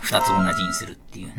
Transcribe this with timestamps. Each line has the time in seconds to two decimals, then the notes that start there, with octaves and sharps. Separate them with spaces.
0.19 C5 E5 A#5
0.38 E5 F6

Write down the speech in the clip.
2つ同じにするっていう。